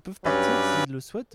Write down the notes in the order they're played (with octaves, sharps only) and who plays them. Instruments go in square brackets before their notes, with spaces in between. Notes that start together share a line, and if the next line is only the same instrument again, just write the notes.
[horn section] G2 F#3 C#4 G4 B4